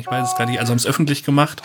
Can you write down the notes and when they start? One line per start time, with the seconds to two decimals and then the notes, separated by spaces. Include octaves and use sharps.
0.07 F#4